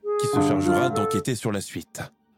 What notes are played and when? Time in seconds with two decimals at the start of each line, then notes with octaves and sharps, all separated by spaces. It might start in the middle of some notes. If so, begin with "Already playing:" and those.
0.04 G#4
0.33 G2 D3
0.64 F4
0.93 A4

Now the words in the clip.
qui se chargera d'enquêter sur la suite.